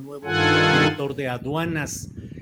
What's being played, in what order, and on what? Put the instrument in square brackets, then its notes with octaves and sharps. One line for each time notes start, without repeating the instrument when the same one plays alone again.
[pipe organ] G2 D#3 F4 A4 F#5 G#5